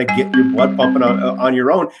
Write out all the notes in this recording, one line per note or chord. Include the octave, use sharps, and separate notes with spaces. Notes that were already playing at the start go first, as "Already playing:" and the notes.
G3 G#5
C4
G3
C4
G3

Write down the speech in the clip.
of get your blood pumping on, uh, on your own.